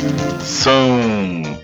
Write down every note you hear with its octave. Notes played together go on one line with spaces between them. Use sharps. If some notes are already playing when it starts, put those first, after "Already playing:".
Already playing: F2 D3 F3 A3 C4
F4